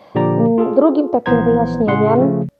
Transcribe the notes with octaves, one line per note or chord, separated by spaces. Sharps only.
A#2 D3 F3 G4 D5 A#5
F4 G#4 A4
A#1 E3 B3 C5 A#5 G#6
A2 C#3 G#4 F#5 C6
C#3 F3 A3